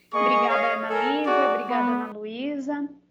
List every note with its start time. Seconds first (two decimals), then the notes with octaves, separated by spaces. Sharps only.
0.13 A#3 G#4 D#5 C#6
0.49 C#5 D#5 F5
0.90 A4 A#4 G#5
1.25 D#4 F#4 G#4 D5
1.69 B3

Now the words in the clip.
Obrigada, Ana Lívia. Obrigada, Ana Luísa.